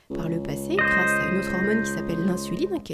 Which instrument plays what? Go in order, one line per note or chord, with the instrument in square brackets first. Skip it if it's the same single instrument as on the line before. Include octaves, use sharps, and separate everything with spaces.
[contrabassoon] C#2
[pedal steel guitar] C5 D#5